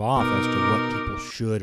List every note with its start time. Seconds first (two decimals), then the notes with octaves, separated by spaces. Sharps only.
0.17 B2 D#4 A#4 D6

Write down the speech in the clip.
off as to what people should